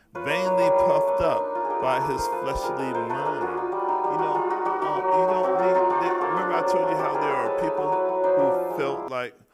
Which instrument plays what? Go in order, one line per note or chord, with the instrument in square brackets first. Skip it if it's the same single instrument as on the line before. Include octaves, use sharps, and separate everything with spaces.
[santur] F4 B4 C#5
A#3
D#4 B4 C#5
G3
F4
A3
A#3 A4 B4
D#4
D4
F4
G#4
D#4 G4 A4
B4
A3 G#4 A#4
A#3 A4 B4
D#4 A#4 C5
F4 A4 B4
G3
F4 G#4 A#4
G#3 A4 B4
F4 A#4 C5
A3 A4 B4
B4
D4 G#4 A#4
F4 F#4 G#4
D#4
G3
D#4
G3
F4 F#4
G#3 F4
D#4 F#4
G3 F#4
D#4 F#4
F#3
D#4
A3
C4 F#4
F#3 F4
D#4 F4
A3 F4 G4
F4 F#4
A#3 G4 A4
D4
F#3
F4
A3
E4 G4 A4
G3 G#4 A#4
E4 B4 C#5
G#3 A4 B4
D#4
F#3
E4 B4 C#5
F#3
D#4 C5 D5
F3 D5 E5
F4
G#3
E4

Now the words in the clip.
vainly puffed up by his fleshly mind. You know, um, you don't need, remember I told you how there are people who felt like